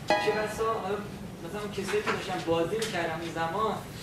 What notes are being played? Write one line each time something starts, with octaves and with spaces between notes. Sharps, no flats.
D#5 G#5 B5